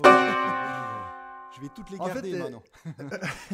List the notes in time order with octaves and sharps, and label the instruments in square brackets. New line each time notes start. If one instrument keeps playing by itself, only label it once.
[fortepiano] C4 F#4 D5